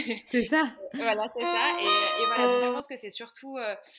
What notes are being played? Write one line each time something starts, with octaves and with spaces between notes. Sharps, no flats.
F4
D#5
B3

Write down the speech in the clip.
c'est ça. voilà, c'est ça. Et, voilà, donc je pense que c'est surtout, euh,